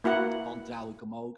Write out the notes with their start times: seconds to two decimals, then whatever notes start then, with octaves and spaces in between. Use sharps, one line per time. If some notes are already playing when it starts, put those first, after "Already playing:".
0.04 A#3 E4 F#4 F#5